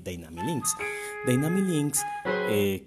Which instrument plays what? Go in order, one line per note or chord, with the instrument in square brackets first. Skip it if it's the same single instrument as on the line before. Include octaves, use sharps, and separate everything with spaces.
[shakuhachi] A5
D#6
[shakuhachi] G#4 [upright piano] C#7 D7
[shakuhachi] G#5
[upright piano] F#3 [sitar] C4 G#4 C5 [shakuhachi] B4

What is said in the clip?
Dynamilinks. Dynamilinks eh,